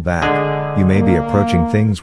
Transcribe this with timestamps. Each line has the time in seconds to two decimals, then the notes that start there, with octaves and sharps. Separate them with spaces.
0.22 D3 G#3 G#4
0.90 A#3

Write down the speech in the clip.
back, you may be approaching things